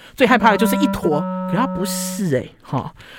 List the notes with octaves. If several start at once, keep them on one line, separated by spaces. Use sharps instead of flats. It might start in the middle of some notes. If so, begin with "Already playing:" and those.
G#3
G3
F#3
G3
G3
F#3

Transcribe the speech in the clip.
最害怕的就是一坨，可它不是诶、哈。